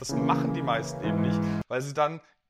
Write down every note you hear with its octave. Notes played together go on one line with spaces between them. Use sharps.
C#3 E3 A#3
G#2 E3 G#3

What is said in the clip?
Das machen die meisten eben nicht, weil sie dann